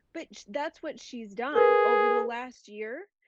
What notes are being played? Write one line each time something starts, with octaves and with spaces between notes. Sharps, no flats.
G#4 A#4 B4